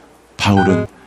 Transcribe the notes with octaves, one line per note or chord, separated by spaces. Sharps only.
G#2 G5 F#6
G#3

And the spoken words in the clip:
바울은